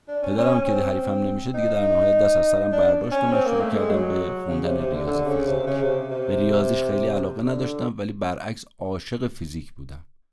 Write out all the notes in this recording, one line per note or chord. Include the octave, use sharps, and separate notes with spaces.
D4
C#4
C#4
C4
D#4
D4
C#4
C4
A#3
A3
G#3
F#3
C#3
C3
C3
D3
D3
C#3
C3
C#3
C3
C3
D3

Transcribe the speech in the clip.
پدرم که حریفم نمیشه دیگه در نهایت دست از سرم برداشت و من شروع کردم به خوندن ریاضی فیزیک. به ریاضیش خیلی علاقه نداشتم ولی برعکس عاشق فیزیک بودم.